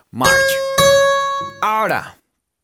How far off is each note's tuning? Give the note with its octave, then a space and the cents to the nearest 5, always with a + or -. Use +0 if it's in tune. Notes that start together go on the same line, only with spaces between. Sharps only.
C#5 -45
C#5 +0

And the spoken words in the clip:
March. Ahora,